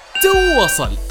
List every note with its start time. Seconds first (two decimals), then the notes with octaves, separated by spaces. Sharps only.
0.15 G5 F7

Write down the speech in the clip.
تو وصل